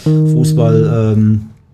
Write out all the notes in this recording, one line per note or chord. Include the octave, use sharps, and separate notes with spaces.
D#3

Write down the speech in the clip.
Fußball ähm,